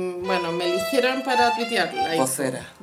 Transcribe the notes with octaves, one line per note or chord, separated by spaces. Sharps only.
B4
E5
A5
F5
G5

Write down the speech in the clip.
bueno, me eligieron para tuitearla. Vocera.